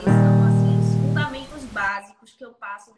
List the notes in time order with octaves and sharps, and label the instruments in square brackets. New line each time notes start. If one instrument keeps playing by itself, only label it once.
[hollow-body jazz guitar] A#2 D#3 G3